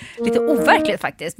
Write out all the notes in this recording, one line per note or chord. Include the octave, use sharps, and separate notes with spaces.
A#3
D#4